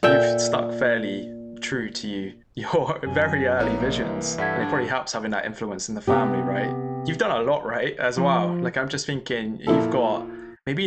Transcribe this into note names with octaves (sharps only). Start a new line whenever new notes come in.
A#2 A4 E5 G5
F#2 G#5
A#1 A#3 B3 E4 C#5 A#5
C2 G#3 A#3
E3
G2 A4 D5 E5 F#5 G#6 B6
D4
C3 B3 G4
F3
A#2 F3 E4 A4